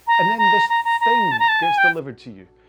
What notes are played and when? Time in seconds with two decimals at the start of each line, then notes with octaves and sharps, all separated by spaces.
0.07 A#5
0.38 A#5
0.69 A#5
0.84 A#5
1.00 A#5
1.31 A5
1.39 A#5
1.48 A5
1.62 G#5
1.77 G5